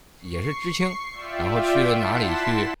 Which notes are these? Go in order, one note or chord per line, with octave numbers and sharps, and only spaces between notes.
C#6 C7
F4 D5 E5 G5
E4 F#5 A5 C6 B6 E7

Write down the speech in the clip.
也是知青，然后去了哪里去，